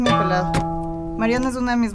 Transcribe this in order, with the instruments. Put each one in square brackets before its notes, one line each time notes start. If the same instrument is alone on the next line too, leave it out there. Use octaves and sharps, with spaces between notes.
[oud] E3 D5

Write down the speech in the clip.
mi pelado. Mariana es una de mis